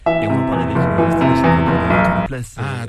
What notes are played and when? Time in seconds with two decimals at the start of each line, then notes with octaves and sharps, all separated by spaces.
0.06 E3 E5
0.29 C3
0.52 E2
0.75 F1
0.98 E3
1.21 C3
1.44 E2
1.67 F1
1.90 B1